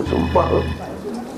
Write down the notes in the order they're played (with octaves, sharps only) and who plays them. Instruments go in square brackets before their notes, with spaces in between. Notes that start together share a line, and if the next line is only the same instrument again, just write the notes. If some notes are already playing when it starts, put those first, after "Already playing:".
[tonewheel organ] E2 C3 G#5 B5 A6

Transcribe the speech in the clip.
Sumpah.